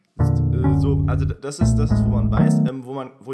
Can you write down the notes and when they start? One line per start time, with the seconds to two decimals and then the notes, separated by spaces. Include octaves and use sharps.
0.19 E2 A#2 D3
0.64 D1 F#2 D3 C#4
1.61 B1 F2 A#2 A3
1.89 D1 A1 A2 G#3
2.39 D#3 F#3 A3 B3